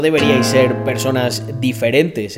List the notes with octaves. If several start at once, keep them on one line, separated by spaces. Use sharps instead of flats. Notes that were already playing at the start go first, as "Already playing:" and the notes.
A2 G#3 A#3 C4 G4 C5